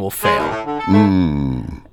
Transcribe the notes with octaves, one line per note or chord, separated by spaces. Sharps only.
G#3
D#2
A2
D3
A4
A3